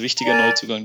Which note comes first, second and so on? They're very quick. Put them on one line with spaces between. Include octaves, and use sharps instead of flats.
A#5 D5 G#5 A#4